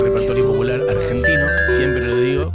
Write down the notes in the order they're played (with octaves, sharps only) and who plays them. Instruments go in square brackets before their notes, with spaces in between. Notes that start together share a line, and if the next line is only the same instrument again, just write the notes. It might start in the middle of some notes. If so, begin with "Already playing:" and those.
Already playing: [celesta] G4 D5
G4
B4
D5 A6
G#6
G6
G#6
F#4
F#4